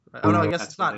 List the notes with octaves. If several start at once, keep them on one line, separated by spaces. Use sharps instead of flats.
G#2